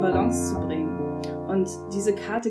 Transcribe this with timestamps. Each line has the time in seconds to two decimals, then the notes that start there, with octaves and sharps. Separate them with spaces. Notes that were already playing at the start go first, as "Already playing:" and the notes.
Already playing: D3 F4
0.12 F2
0.55 F2
0.98 D3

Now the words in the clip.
Balance zu bringen. Und diese Karte